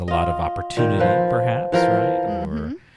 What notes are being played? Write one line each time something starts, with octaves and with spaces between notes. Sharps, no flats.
F4 D#5
A#2 D#3
F3 B4 E5
E3 F3 A#4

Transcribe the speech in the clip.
a lot of opportunity, perhaps, right? Or,